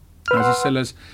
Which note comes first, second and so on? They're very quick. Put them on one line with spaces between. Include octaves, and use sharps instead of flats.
F6 B4 E6 C6 F#5